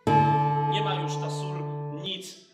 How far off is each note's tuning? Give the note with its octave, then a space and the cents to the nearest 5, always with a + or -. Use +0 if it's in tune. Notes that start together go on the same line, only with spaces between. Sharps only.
D3 +0 A4 -35